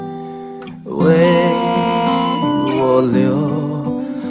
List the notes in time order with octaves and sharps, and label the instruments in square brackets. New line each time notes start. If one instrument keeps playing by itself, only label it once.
[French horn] A#3 [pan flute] B5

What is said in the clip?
为我流，